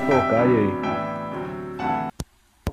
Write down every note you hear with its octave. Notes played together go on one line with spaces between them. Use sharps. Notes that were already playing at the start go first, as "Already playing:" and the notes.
Already playing: C3 G3 D4 E5 G5
E5 G5
D2 C3 F#3 B3 D4
A2 E3 B3 D4 E5 G5
D2 C3 F#3 C4
D2 C3 E3 A3 F#5 A5